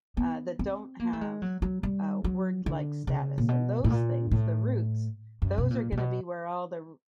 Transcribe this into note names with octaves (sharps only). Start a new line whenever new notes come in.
B3
C4
A#3
A3
G#3
F#3
F#3
G3
F#3
D3
C#3
A#2
B2
A2
A#2
A2
F#2
B2
A#2
A#2
B2